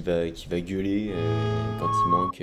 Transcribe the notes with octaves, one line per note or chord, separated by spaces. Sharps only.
A2 G#4
C#6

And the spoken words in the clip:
va qui va gueuler euh, quand il manque